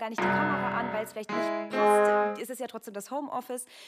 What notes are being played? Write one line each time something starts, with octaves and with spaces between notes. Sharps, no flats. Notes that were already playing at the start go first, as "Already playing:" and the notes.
E1 C2 F#2
G#3 E4
G#3 C4